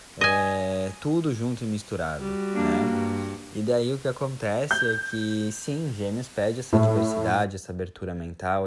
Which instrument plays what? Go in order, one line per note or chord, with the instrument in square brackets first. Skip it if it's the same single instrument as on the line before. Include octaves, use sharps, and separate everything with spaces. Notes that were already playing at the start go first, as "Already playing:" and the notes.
[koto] D#5 G#5
[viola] G3 F#4
[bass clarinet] A#3 [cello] D4
[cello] G2
[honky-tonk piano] G6
A2 A3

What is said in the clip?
é tudo junto e misturado, né? E daí o que acontece é que, sim, Gêmeos pede essa diversidade, essa abertura mental,